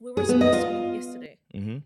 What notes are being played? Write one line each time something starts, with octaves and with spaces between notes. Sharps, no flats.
G#4
B3
D#5
F4